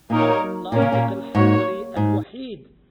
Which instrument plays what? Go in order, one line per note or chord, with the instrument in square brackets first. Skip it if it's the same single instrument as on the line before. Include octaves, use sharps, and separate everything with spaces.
[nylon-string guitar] A#2 [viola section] A#3 D#4 A#4 C#5
[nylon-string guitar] A#2 [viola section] A#3 C#4 A#4
[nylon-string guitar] C#3
A#2
[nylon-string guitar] G#2 [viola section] A#3 F#4 C#5
[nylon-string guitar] G#2